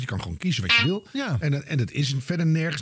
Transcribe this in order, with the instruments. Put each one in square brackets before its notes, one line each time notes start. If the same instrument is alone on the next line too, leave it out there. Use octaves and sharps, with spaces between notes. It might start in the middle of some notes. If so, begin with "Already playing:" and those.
[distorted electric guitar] A#3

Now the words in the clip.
Je kan gewoon kiezen wat je wil. Ja. En, dat- en dat is verder nergens.